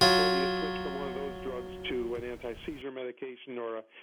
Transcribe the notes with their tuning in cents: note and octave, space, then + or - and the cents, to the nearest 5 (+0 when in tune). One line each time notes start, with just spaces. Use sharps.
F#3 +0 F4 +10